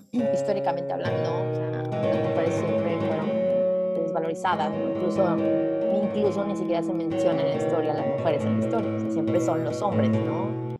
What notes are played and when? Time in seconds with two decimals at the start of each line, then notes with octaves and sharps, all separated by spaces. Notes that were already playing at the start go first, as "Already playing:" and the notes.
0.19 C#3
1.05 B2 D#3
1.92 E3 G#3
2.03 D#3 F#3
2.13 B2 D#3
2.24 B2 D#3
2.35 C#3 E3
2.46 D#3 F#3
2.56 E3 G#3
2.67 F#3 A3
2.78 E3 G#3
2.89 E3 G#3
3.00 D#3 F#3
3.11 E3 G#3
3.21 F#3 A3
4.45 F#3
4.51 E3 G#3
4.73 D#3 F#3
4.95 E3 G#3
5.16 E3 G#3
5.38 D#3 F#3
5.81 F#3 A3
6.03 D#3
6.10 E3
6.18 F#3
6.24 E3 G#3
7.10 D#3 F#3
7.32 C#3 E3
7.54 B2 D#3
7.98 C#3
8.18 B2
8.40 A2
8.62 B2
8.78 B2
8.83 A2
9.27 B2
9.70 B2
9.92 A2
10.13 B2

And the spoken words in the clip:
históricamente hablando, o sea, las mujeres siempre fueron como desvalorizadas, ¿no? Incluso, incluso ni siquiera se menciona en la historia las mujeres en la historia, o sea, siempre son los hombres, ¿no?